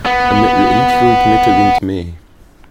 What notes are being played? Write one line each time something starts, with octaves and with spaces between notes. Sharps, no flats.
B3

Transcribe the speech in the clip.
Riet groeit met de wind mee.